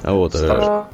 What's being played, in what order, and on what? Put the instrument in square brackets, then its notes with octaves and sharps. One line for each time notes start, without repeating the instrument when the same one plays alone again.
[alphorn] G#3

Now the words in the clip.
Вот, э, Страшно.